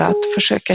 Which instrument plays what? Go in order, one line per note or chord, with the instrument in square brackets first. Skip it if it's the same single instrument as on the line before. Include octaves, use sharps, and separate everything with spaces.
[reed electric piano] G#4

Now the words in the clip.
att försöka